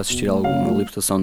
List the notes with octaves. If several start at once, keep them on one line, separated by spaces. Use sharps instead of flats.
B2
A3
C#3 F5
F3 A3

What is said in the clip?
assistir a alguma libertação